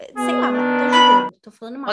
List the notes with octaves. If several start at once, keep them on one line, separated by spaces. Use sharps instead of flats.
B2 B3 G#4
D#3 D4
B5